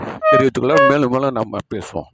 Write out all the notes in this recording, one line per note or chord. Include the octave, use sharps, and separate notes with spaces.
D#5
C#5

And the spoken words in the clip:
தெரிவித்துக்கொள்ள மேலும் மேலும் நம்ம பேசுவோம்.